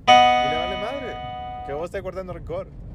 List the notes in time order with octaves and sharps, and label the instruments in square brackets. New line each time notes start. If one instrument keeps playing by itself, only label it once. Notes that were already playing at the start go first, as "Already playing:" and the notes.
[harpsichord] B3 D#5 F#5